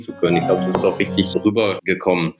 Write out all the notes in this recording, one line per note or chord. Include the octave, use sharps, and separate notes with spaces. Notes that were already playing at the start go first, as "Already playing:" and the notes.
C#4
C#3 D#5
F#5
C4 F5
D#5
F#3 C#5
C#4 C5
C#3
F#2
C3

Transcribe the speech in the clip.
zu können. Ich glaube, das ist auch richtig rübergekommen.